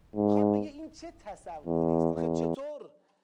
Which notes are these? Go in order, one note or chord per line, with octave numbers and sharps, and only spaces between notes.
G#2
E2
E2